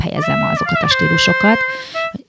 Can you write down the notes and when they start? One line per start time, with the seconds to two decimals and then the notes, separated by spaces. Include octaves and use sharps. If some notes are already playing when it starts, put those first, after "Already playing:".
0.18 D5
0.23 E5
0.57 D5
0.67 F5
0.75 E5
0.83 D5
0.92 C5
1.95 E5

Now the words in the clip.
helyezem azokat a stílusokat,